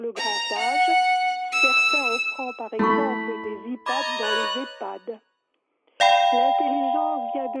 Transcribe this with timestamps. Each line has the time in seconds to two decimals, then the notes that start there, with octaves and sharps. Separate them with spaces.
0.17 A#5
0.59 F#5
1.52 E6
2.79 A3 E4 A4 B5 C#6
3.86 D#5 A#5 B5 D6 G#6 A6
4.22 B4 C#5 F#6
6.00 D5 F5 G5 B5